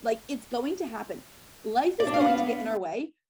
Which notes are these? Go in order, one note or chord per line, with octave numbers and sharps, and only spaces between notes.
D5
D4
F5
B3